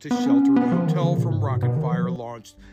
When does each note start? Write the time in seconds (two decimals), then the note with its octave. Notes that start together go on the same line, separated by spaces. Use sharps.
0.11 B3
0.26 C#4
0.56 B3
0.72 F3
0.87 D#3
1.01 C#3
1.17 A#2
1.32 G#2
1.46 B2
1.62 B2
1.76 D#3
1.92 F3